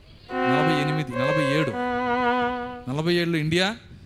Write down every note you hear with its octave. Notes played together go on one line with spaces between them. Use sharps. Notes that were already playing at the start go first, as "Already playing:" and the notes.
C4 F#4
C5 C#5
B3